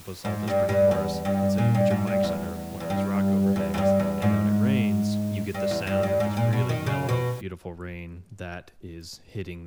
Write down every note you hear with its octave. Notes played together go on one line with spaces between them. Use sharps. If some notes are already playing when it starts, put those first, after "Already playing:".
G#2
G2
G2
E2
G2
A#2
G2
G#2
G2
E2
E2
G2
E2
E2
G2
E2
G#2
G2
E2
G2
G2
G#2
A#2
B2
D#3
C#3
B2